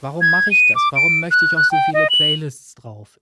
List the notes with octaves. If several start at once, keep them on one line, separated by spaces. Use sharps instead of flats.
G#6
D#7
D6
D7
F#6
F#6
G5
D#5
F#7